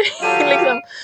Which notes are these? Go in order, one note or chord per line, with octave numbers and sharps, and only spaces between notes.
F#3 F4 G4 A4 F5 D#7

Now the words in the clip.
liksom,